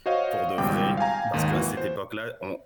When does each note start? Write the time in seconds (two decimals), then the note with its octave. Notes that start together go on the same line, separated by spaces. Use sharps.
0.06 F#4 C5 C#5 D#5 F5
0.58 G#1 C#2 B2 G3 G5 D6
0.97 F5 G5 G#5 A#5
1.34 D#2 G#2 D#3
1.52 E3 A#3 F#4
1.77 C5